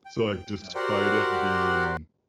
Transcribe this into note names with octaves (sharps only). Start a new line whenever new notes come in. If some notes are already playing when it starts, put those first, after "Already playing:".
G5
F#4 G4 A#4 C5 D5 F#5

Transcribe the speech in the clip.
So like despite it being